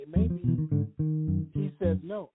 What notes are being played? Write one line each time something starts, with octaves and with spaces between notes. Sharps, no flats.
E2 F#3
F3
B2 E3
D#3
G#2 D3
D#3
F#2
D3
F#2